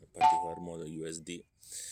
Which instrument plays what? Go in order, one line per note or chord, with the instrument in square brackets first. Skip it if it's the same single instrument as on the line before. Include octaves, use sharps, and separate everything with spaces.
[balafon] F#5 A5